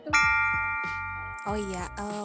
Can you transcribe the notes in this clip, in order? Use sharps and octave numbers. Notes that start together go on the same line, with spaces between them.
A5 D6 F6 A#6 C7 D7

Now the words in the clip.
itu? Oh iya eh,